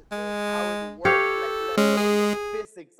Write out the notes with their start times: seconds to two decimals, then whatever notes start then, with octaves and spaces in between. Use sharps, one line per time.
0.12 G#3
1.05 G4 A4 C#5 F5
1.78 G#3 C#4
1.97 G#4